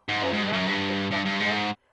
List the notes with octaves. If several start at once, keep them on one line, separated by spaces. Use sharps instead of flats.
G#2
F#2
G#2
G2
F#2
G2
G2
G2
G#2